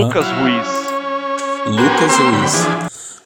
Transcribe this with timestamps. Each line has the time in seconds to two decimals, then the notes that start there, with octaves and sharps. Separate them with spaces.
0.20 F#3 E4 F5
0.48 C#4
1.77 B3 F#4 G4 A#4 C5 G#5
2.09 A#3 C4 G4 C5 C6 E6
2.33 D3 F#3 G5 B5
2.53 E3 F3 D4 G#4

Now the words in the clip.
Lucas Ruiz. Lucas Ruiz.